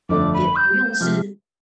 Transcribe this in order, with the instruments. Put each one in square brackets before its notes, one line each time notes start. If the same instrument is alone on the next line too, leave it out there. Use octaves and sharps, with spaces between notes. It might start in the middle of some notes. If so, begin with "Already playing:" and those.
[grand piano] G1 F2 D3 A3 D4 [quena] D6
[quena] B5
G6
[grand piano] C3 F3 [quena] F6